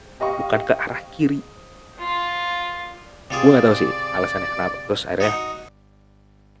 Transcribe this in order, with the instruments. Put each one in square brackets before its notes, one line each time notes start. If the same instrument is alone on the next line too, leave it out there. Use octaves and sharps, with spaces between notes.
[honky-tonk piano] G4 D#5 F5 C#6
[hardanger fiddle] F4
[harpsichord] C3 F4 G#4 [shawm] D5
[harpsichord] D#4 F#4 D#5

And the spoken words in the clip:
Bukan ke arah kiri. Gue nggak tahu sih alasannya kenapa. Terus akhirnya